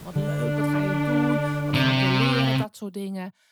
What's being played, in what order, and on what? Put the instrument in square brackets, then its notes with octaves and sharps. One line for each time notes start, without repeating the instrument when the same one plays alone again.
[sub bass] D3 [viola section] D4
[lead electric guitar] C3